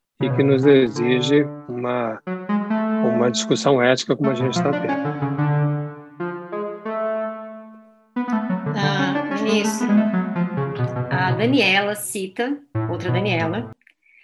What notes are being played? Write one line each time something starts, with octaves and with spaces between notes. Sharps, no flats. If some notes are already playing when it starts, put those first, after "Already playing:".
C#3
B2
C#3
D3
F#3
G#3
A3
A3
B2
F3
D4
C#4
D3
C#3
D3
F3
G#3
A3
B3
B3
A3
F#3
D3
D3
C#4
D4
C#4
G#3
A3
B3
G#3
A3
F#3
F3
C#3
B2
B2
C#3
B2
A2
B2
A2